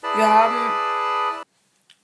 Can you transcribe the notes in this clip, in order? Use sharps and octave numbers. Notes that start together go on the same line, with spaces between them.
E4 G#4 B4 D5 A5 B5